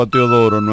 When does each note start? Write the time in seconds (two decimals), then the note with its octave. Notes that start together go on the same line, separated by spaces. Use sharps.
0.13 E6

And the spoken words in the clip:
a Teodoro, no